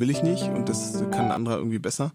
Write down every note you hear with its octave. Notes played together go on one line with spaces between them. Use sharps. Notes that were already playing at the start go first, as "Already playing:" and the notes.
C3 D5
G3
A2
G3
G5
F#5